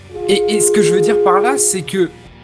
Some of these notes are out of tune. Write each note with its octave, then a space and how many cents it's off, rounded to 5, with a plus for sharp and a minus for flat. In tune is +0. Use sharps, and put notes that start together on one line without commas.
F4 +25 G#4 +0